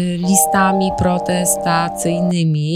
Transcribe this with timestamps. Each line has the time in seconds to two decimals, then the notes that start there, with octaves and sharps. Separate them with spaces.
0.23 D#3 G5
0.45 G3
0.67 F4 G#5
0.90 D4
1.12 D#3
1.35 G3
1.56 F4 G5
1.79 D4
2.01 G2 D#5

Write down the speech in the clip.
listami protestacyjnymi.